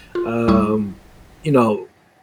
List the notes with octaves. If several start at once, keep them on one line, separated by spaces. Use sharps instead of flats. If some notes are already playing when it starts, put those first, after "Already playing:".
F4
D#2 G3 E4 C#6 D6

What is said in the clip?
um you know